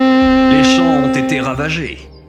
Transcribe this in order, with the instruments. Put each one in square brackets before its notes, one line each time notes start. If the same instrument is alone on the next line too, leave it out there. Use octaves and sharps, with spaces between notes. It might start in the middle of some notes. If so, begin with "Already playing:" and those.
Already playing: [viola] C4